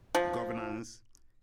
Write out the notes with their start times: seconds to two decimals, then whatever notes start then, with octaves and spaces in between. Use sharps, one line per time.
0.15 F3